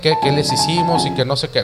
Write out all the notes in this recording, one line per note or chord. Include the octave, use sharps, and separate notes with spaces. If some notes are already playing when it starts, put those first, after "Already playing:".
A5
F2 D3 F#3 G#5
A5
G#5
A5
F#5
F2 C#3 F3 G#5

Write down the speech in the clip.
¿Qué, qué les hicimos? Y que no sé qué.